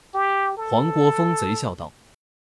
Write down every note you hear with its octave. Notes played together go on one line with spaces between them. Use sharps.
G4
A4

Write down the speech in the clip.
黄国峰贼笑道。